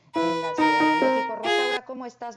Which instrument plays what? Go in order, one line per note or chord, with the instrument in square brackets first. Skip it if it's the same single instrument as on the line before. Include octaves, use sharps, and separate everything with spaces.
[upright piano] E4 [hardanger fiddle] B4
[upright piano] D#4 [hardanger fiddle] A#4
[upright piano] D#4
C4
[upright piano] F4 [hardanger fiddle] G#4